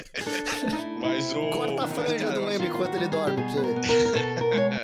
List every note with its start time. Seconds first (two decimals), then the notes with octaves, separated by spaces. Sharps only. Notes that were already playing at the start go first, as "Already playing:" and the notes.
0.21 G#4
0.26 D4 A4
0.52 A4
0.65 A3
0.73 D#4
0.79 E4
1.03 C3 E4
1.42 E3
1.81 D#3 D4
1.90 D#4
1.98 D4
2.08 D#4
2.20 B3
2.59 D#3 F4
2.74 F4
2.85 F#4
2.98 G3
3.12 G#4
3.27 G4
3.37 B2 G#4
3.57 B4
3.64 A#4
3.76 B3
3.89 A#4
4.05 A#4
4.15 B2 A4
4.41 A#4
4.53 G#3 C#5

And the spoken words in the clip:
mas o. Corta a mas, franja cara, do emo achei- enquanto ele dorme, pra você ver.